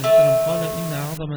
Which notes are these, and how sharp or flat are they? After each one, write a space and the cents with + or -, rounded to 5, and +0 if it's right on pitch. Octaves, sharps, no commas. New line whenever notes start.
A3 -15